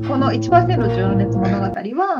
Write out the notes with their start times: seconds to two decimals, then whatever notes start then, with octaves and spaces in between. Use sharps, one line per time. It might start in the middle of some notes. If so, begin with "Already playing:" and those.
Already playing: A2
0.20 A2
0.48 A#1
0.77 A#3
1.06 A1
1.35 A#3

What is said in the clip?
この1%情熱物語は、